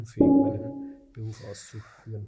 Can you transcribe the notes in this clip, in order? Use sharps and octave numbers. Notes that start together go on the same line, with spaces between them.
C#4